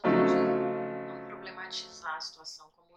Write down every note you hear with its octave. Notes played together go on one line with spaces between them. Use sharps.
C#3 F3 F#3 A3 C4 D#4